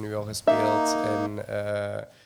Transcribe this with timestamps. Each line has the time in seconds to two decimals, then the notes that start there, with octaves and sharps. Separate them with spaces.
0.47 A#3 D#4 E5